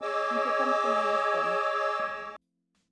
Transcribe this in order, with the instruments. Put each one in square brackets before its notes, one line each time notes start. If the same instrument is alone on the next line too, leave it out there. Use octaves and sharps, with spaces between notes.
[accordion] G#4 C#5 D#5 G#5 D6 E6